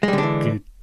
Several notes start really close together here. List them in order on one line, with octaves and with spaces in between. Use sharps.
G#3 G3 D3 D4 E3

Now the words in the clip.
que,